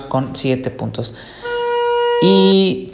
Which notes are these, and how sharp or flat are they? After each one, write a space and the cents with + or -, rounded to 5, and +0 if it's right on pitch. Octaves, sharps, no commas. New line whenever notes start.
A#4 +45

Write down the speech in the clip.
con 7 puntos. Y